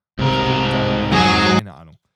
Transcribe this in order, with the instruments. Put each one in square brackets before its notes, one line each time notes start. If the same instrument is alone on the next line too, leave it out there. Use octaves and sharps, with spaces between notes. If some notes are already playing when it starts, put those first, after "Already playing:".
[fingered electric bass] C2 C3 [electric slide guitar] G#2 A#4
[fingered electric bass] F2 [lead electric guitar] F#3 [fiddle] G#4